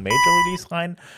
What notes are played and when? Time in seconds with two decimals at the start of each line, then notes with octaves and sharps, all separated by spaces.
0.11 B5